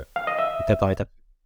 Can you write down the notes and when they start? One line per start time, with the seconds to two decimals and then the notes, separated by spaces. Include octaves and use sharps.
0.16 F5
0.27 D#5
0.39 E5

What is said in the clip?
étape par étape.